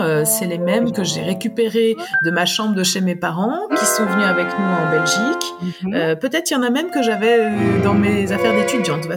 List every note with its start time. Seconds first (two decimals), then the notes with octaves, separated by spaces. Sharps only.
0.14 A3
0.58 C5
0.89 A2
2.14 G6
3.71 D#4 F#4 G#4 B4 C5 E5
4.05 F2 F3 C4 C#4 F4
6.84 F5
7.50 F#2 A#2 F3 G#3 E4 G4
8.27 F4 B4 C#5